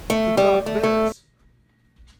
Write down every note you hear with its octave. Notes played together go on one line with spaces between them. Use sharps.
A3
G3
A3
A3